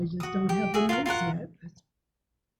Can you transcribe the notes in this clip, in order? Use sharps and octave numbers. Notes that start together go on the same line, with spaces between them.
F#4 D#6
G4
F#4 G#4 E5
F4 F#4 A#4
F4 F#4 A#4 F#5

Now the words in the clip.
I just don't have the news yet.